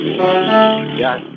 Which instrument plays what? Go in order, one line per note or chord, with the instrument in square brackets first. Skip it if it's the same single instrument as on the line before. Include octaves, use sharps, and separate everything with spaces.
[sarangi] F#3
A3